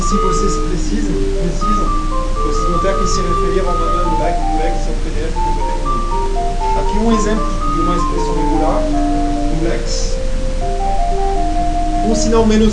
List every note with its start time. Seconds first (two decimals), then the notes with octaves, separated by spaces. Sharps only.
0.01 D6
0.11 A4 D#6
0.37 D#4
0.61 D#4
0.86 D4
1.11 G4
1.36 D5
1.61 D#4 D#6
1.86 D#4 D6
2.11 C5 C6
2.36 A4 D6
2.54 D#6
2.61 C5
2.73 D6
2.86 A4
2.93 D#6
3.11 G4 D6
3.30 D6
3.36 G4
3.61 G4
3.67 D#6
3.86 D5 D#6
4.05 A5
4.11 A#4
4.23 F5
4.36 D#4
4.42 G5
4.62 D5
4.86 A#4
5.10 F4
5.36 F4 A5
5.60 C5 A#5
5.86 F4 D6
6.11 G4 A#5
6.36 A#4 F5
6.60 G4 A5
6.85 A#4 A#5
7.10 D#4 C6
7.37 D5 D6
7.61 D4 D#6
7.79 D#6
7.85 D4
7.98 C6
8.12 A4
8.18 A#5
8.35 D4 A5
8.54 G5
8.60 C5
8.74 D#5
8.86 D4
8.93 F5
9.11 A#4
9.35 D5
9.62 A#4
9.86 C5
10.12 C5
10.36 C5
10.61 G4 F5
10.80 G5
10.86 D5
10.98 F5
11.11 G4
11.18 G5
11.36 D#4 F5
11.55 F5
11.61 D#4
11.74 F5
11.86 D#4
11.93 F5
12.11 D#4 D#5